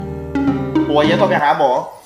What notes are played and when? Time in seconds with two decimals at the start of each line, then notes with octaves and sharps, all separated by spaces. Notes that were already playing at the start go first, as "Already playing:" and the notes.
Already playing: D#2 C#3 G3
0.35 C#4
0.47 D#2 C#3 G3 C4
0.75 D#4
1.04 C#3 G#3 C4 D#4
1.19 D#4